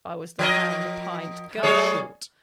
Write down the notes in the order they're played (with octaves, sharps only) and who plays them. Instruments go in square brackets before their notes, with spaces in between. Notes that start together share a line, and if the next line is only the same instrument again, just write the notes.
[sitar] F3 A#4 D#5
F#3 G#4 C#5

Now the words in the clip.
I was the pound a pint girl. How short?